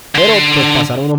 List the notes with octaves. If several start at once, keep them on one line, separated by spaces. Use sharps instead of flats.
D3 C6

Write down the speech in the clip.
Pero pues pasaron unos